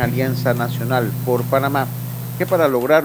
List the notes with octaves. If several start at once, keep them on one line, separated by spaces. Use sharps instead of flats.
B2 D#3 F3